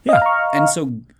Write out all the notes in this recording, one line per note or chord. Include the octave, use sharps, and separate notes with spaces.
D#5 F5 A#5 C#6 F6